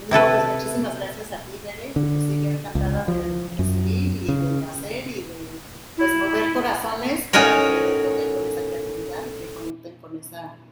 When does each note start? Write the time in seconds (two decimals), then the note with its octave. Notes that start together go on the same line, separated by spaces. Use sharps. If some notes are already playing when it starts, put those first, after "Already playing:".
0.11 C3 E4 A4 B4
1.96 D3
2.75 C#2
3.08 F3
3.59 F#2
4.29 C#3
5.98 E4
7.33 A2 C#4 D#4 F#4 A#4 C#5